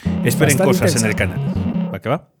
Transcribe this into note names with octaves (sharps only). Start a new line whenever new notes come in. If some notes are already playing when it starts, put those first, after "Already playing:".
F2 F3 G#3
C#3
G#2
G#2
F#2
C#3
F#3
F#2 F3 G#3
F#3 A#3
F3 G#3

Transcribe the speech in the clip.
esperen cosas en el canal. ¿Va que va?